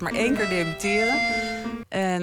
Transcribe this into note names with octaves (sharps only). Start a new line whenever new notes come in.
A#3
A3
G#3
G3 E5
F5
A#3
A3
A#3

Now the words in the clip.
maar één keer debuteren. En